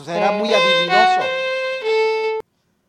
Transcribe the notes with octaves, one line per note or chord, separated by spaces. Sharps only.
G#3
C5
F#4
C5
A4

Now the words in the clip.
o sea, era muy habilidoso.